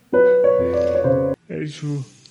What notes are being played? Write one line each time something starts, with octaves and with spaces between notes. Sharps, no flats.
F#3 B4
C#5
F2
D5
C#5
C#3 C5